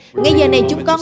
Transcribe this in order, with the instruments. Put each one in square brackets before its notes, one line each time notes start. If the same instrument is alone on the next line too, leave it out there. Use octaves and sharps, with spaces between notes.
[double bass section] F2 A#2 [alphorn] G4 [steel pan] G#4